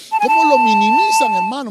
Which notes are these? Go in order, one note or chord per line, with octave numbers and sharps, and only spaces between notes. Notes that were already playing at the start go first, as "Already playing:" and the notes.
A5
G#5
A5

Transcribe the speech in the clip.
cómo lo minimizan, hermano.